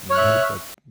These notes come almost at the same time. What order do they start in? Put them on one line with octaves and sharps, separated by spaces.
C#5 F6 F#6 E5